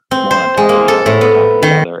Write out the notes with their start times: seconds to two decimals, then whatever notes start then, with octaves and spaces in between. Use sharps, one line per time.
0.11 C4
0.31 C5
0.57 G#3
0.69 A#3
0.88 A4
1.06 A2
1.21 B3
1.63 D#3